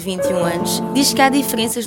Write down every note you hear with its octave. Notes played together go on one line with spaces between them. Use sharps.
C#5
D4 C5
F3
A3
A3
A3
A3